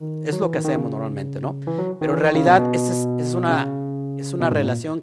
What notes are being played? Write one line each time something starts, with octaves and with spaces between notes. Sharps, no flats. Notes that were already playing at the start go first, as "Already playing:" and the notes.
Already playing: D#3
F#3
E3
D#3
D#3
C#3
E3
F#3
D#3
E3
D#3
C#3
B2
B2
C#3
B2
G#2
A#2